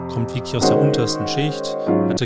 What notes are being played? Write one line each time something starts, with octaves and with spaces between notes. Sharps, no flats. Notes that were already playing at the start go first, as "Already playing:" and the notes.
Already playing: F2 C3
D#3 G#3 C#4 F#4 C5
G#2 F#3 C#4 F4